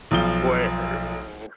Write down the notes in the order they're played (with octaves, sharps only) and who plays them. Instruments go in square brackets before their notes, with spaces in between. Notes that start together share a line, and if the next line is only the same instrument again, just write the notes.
[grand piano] B1 F3 G7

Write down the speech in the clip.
pues mm,